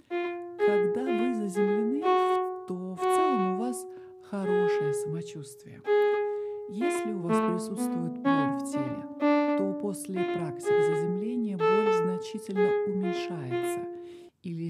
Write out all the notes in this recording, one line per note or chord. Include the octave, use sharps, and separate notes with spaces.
F4
G#4
F4
G#4
F#4
F#4
G#4
G#4
F4
A3
B3
C#4
D4
D4
F4
G#4
A4
G#4
F4
F4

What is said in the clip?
Когда вы заземлены, то в целом у вас хорошее самочувствие. Если у вас присутствует боль в теле, то после практик заземления боль значительно уменьшается или